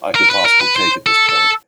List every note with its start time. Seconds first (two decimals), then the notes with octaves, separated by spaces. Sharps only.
0.15 A#4
0.30 B4
0.45 A#4
0.61 B4
0.76 C5
1.06 A4
1.29 A4